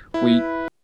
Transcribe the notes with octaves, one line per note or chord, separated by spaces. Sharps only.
E4 B4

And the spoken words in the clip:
we